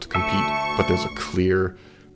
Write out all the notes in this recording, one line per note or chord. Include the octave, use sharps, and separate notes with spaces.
D2 A3 A4 E5 C#6